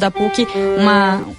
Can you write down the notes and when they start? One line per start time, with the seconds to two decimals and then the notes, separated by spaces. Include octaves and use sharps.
0.15 G4
0.55 G3